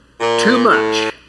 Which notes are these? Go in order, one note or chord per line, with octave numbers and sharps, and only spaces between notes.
A#2
A2